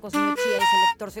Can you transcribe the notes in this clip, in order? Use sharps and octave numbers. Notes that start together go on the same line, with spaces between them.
D4
B4
A#5